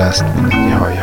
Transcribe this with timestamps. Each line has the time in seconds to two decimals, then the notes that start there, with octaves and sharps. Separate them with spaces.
0.17 G2 D#3
0.34 D2 C3 B3
0.51 A#1 A3 C4 E4
0.66 E1 G2